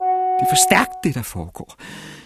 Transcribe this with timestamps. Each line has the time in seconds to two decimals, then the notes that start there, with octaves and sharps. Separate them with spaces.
0.01 F#4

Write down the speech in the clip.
Det er for stærkt, det der foregår.